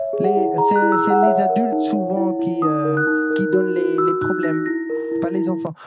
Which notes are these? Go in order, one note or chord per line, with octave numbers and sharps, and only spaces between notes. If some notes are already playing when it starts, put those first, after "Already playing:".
Already playing: C#5 E5
G#4
F#5
E4
G#4 A#5
F#6
E4
E6
G#4
F#5
C#5 E5
F#5
A#4
D#4
C#5
E4
E4
D#4 D#6
A#4
F#6
D#4
A#4
F#4
F#4
F#4 E6
D#4 F#6
D#4 A#6
E4 A#6
A#4
E4
E4